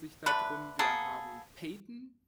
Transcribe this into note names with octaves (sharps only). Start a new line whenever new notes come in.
D3 A3 B4
A#3 B3 G#4 A4